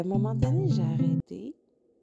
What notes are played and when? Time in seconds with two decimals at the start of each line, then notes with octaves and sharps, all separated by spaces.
0.14 C3 A3
0.42 B2
0.58 D3
0.71 A3
0.99 E3 C4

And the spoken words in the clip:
à un moment donné, j'ai arrêté,